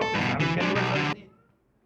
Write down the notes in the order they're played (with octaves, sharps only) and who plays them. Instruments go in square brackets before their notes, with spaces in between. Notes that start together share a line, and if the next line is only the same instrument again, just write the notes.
[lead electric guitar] A4
G2 B2
E3
G#3 D4
B1
E2 D3